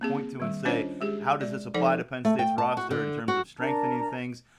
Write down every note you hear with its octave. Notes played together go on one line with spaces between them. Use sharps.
A#3 C4 G#4
D#3 G3
C#4 D4 F4 C5 C#5 D#5
G#3 G4 G#4
G#3 D5
F3 D#4 A4 D5 F#5
A3
G5
A5
F#4
D3
F#4
D4 A#4 A5 A#5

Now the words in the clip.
point to and say, how does this apply to Penn State's roster in terms of strengthening things?